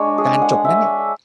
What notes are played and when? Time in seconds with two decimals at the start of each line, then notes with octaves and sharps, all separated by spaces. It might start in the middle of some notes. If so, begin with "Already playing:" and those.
Already playing: G#3 D4 C#5
0.18 G#4
0.42 F#5
0.65 E5